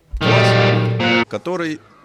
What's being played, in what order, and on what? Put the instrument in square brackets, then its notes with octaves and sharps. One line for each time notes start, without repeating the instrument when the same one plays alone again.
[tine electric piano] A#2 F#3 A4 [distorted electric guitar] D#3 G3
[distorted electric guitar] A#2 [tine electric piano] C5 F#6